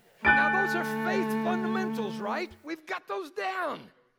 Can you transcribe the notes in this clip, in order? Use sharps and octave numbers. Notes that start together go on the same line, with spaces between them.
D2 A3 G#5 F#6 A6 D7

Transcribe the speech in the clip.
Now, those are faith fundamentals, right? We've got those down.